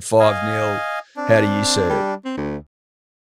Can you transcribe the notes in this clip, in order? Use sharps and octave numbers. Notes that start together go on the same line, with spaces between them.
D#5 F5 G#5
C4 D4
G3
C4
D2